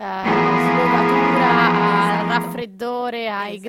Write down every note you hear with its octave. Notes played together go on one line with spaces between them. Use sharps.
E3 F3 A3 B3 G#4 A#4